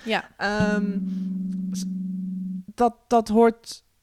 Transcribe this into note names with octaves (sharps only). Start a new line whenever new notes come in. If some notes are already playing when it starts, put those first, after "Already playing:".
F#3 G#3 C4